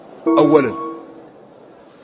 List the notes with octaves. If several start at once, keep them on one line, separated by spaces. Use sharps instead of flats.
E4 A#4 C#6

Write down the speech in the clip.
أولا.